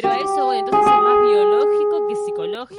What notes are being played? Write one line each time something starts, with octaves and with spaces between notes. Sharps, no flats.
G4
G#4
G#4